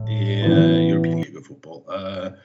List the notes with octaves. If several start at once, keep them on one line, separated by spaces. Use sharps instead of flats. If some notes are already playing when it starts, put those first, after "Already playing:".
Already playing: A2
E3 B3 E4